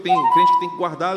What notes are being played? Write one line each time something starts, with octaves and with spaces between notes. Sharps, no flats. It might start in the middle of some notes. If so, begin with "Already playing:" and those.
F#5
C6
A#5
B5